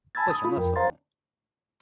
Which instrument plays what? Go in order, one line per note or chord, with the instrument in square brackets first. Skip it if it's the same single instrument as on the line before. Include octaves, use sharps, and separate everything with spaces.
[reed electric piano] G#5 A5 B5 E6 G#6 A6
D#6
F4 B5
F2 A#4 G5
C5 F5 A#5 C6 A6